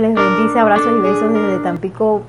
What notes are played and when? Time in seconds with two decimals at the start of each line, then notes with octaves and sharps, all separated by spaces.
0.17 D4 A#4
0.75 D4 A4
1.05 G#4
1.35 A#4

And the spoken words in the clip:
les bendice, abrazos y besos desde Tampico,